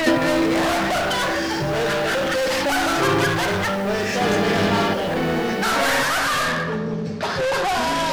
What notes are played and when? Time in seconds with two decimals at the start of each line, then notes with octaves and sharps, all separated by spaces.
0.06 C4 E4 A#4
2.57 C#4
2.98 C#3 F3 G4
3.86 G3
4.21 G#2 E3 G3 D4 F4 G#4
5.16 A3 F#4
5.76 C4 C#4 A#4 C#5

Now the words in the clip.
ya. Besok dengan apa?